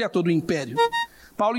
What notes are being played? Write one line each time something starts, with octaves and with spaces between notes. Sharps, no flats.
A#4 A#5
A#5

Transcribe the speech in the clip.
e a todo o império. Paulo